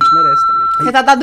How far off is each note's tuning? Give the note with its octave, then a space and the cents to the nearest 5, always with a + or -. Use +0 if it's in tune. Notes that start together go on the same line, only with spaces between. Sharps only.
E6 +30